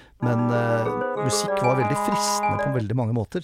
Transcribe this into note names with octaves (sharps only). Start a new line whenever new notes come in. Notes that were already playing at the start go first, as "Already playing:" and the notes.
G3 D#4
D#4
G#4
D#4
B3 G#4
C5
G#3 G#4
G#4
G3 D5
G#5
G#3 G#5
B5
B5
B5
G#5
D5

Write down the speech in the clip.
Men eh, musikk var veldig fristende på veldig mange måter.